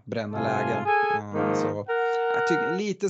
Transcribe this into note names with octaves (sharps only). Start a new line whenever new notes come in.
G2 C3 F4 A4 G#5
G#4 A4 G#5
G#2 D#3 F3 A#3
A#4 F#5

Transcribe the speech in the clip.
bränna lägen. Eh, så jag tycker lite